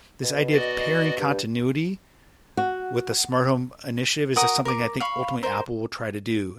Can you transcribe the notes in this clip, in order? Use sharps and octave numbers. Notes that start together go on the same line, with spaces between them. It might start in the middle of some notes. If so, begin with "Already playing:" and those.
B2
F#4 D5 D#5
G2
F#4
F#4 A#4 D#6
A#4 D6
F5 B5 C#6
A#4 C5